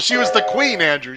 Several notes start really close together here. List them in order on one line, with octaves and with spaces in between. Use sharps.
D#5 G#4 F#5 C5